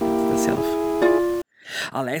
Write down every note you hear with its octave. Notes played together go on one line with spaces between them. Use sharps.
A#3 E4 G4
E4 G#4
F4 D5